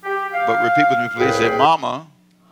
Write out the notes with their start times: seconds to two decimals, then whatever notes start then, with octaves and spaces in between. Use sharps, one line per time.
0.04 G4
0.33 F5
1.19 C2 A2 G#4 B4 G5